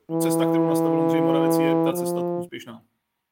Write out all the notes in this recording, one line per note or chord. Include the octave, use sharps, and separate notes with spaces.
E3
F3